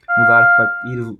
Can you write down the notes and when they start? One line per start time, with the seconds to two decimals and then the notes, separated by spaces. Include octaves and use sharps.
0.09 F5